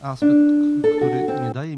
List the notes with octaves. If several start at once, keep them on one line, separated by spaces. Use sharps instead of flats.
D4
A4
F#4
C4